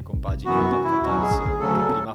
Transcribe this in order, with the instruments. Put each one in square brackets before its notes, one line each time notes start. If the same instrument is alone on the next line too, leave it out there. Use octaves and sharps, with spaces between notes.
[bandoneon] F#2 E3 B3 F#4
F#4
E4
B2 F#3 C#4 F#4
G#4
G#4
D2 C#3 F#3 C#4 A4
A4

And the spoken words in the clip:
compagine di top 14 di prima